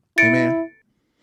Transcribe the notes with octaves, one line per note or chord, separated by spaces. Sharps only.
E4 A6 C#7 D7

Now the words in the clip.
Amen.